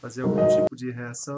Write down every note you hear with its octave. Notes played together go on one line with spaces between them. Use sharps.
G#2 F#3 A#4
D#5